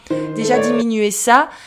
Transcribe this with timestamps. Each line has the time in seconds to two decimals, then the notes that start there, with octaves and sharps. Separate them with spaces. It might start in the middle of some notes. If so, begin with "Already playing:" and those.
0.10 D#3 C5
0.41 A3
0.54 C#5
0.58 D5